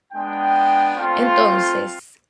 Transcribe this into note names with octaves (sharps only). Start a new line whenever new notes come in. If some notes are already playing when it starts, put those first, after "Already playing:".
G#3 B3 D4 G5
A3 C4 F4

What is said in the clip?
Entonces,